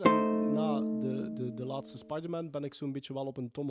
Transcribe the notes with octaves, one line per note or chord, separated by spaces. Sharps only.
A3 D#4 C5